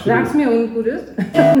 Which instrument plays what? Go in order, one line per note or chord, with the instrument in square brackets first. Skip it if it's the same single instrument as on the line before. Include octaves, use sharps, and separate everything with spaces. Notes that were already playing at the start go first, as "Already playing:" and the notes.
[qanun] D#3 B3 G4 [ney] E5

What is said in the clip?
Sag's mir und gut ist.